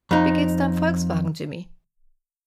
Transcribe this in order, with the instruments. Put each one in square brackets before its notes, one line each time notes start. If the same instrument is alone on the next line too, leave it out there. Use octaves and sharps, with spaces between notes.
[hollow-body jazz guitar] F2 D#4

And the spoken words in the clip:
wie geht's deinem Volkswagen, Jimmy?